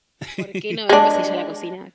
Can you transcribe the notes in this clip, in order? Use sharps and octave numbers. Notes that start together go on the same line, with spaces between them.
G#3 D4